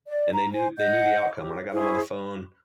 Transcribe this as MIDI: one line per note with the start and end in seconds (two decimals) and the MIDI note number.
0.07 0.29 74
0.33 0.52 82
0.53 0.68 72
0.53 0.68 80
0.77 1.26 75
0.77 1.26 78
0.77 1.26 91
1.37 1.58 67
1.72 2.00 64
1.72 2.00 68
1.72 2.00 72
1.72 2.00 85